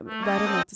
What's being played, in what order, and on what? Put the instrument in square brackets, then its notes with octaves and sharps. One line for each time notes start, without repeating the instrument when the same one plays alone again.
[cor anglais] A3
[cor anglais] A#3 [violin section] C#4 A4 D#5 A5
[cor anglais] C4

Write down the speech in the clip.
Det er Renate